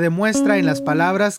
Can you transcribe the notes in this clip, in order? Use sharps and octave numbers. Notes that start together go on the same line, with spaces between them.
C#4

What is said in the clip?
demuestra en las palabras